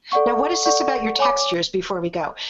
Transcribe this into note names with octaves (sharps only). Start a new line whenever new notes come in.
A4 D5 F#5 C#6
A4 D5 F#5 C#6
C#5 G#5 D6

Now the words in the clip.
Now, what is this about your textures before we go?